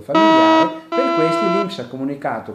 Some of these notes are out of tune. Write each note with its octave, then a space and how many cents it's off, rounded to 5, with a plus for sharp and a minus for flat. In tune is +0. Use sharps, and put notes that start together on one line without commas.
E4 -45
E4 +35